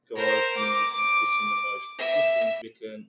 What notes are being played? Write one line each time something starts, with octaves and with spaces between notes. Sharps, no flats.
A#4 C5
D6
E5